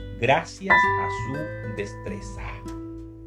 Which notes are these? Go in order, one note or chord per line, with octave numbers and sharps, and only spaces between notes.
B5 A6 B6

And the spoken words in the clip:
gracias a su destreza.